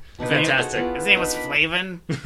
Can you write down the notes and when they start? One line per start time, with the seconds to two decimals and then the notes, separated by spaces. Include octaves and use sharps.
0.19 B2 D4 D#4 B4
0.35 C5
0.58 F#4 G#4 A4 C#5
0.76 B3 E4 F4 D5
1.15 D4 D#4 B4
1.34 A#4 B5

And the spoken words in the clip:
his name- Fantastic. his name was Flavin.